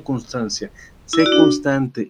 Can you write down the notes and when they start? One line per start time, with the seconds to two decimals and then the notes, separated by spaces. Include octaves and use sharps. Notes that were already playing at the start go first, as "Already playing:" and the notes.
1.13 E4
1.20 D5
1.26 F#4
1.32 D4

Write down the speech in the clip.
constancia. Sé constante